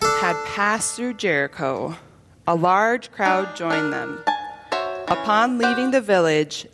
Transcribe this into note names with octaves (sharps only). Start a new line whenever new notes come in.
D4 A4
G#3 D4 D#4
D4 A#4
G#5 A5
F#4 C5 C#5 E5
E3 C#4
F#4 G4 C5 F#5 G5